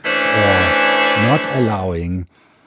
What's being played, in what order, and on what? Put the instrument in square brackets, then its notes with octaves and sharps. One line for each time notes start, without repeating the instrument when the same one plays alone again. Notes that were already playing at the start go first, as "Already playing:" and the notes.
[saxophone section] E3 A3 C#4 D4 B4 C5